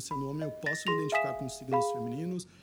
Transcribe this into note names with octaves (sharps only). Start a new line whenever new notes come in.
B5
D#5
A6 A#6
G#4 C6 A#6 F7
E5 F5 G#5 D#6 B6 E7
G#4 F5 B5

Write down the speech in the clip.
sendo homem, eu posso me identificar com signos femininos